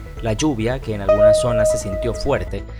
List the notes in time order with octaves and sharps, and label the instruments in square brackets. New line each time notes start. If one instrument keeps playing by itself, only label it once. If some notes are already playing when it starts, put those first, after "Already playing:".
[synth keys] D#5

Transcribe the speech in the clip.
La lluvia, que en algunas zonas se sintió fuerte,